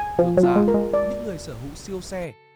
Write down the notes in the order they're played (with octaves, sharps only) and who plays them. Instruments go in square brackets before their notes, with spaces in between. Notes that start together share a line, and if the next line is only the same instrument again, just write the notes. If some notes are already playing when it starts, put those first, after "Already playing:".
Already playing: [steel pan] G#5
[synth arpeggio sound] F3 [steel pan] F4
[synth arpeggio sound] F#3
[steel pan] F4
[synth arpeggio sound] G#3
[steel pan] A#4
[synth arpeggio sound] G#3
[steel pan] D5